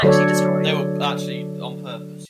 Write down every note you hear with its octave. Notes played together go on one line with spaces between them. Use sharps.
D3 F#3 A4 C#5 D5